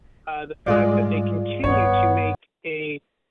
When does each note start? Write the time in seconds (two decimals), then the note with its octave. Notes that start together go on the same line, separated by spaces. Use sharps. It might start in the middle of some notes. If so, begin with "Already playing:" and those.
0.66 G#2 G3 G#3 F4 D5
1.64 G2 D#3 B3 C#5